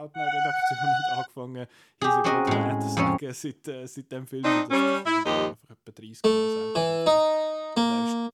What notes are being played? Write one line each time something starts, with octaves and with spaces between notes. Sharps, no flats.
F#5
G4 G#4
C4 C#4 F#4 A#4 D#5
A2 G#3
F2 C4 C#4 C#5
C4 D4 D#4
G3 C#4
E4
D#2 F3 G4 D#5
A3
E3
D#4
A#3